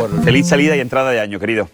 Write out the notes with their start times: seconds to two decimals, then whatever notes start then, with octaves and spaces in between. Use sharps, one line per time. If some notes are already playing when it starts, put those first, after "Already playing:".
0.12 E3
0.18 A#3
0.23 E3
0.29 C3
0.35 F3